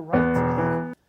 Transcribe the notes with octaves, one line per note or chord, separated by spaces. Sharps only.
E2 B3
E1
E3